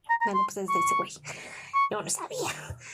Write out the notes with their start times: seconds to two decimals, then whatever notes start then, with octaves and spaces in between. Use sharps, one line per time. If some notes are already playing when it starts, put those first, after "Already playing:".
0.10 A#5
0.21 A#5
0.34 C6
0.69 C#6
1.74 C#6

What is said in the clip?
Bueno, pues es de ese güey. Yo no sabía.